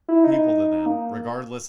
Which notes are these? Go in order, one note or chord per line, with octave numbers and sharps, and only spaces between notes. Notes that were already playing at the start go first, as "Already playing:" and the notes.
E4
D#4
A#3